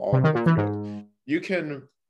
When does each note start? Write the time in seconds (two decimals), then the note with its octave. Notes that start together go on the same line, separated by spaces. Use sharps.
0.13 C3
0.24 D#3
0.35 A#2
0.46 E3
0.57 G#2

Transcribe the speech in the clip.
all over the field. You can